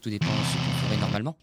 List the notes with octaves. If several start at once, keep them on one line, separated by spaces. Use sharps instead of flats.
E2 C3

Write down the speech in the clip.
Tout dépend de ce qu'on ferait normalement.